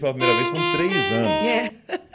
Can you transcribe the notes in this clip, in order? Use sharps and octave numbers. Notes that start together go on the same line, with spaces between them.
F4
F4
G4
D#4